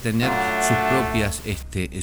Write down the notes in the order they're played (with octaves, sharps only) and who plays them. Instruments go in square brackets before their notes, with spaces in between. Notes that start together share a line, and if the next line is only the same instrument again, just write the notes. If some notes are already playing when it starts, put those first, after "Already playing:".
[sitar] F#2 F4 [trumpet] A3 [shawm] D4 [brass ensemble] F#5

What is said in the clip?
tener sus propias, este,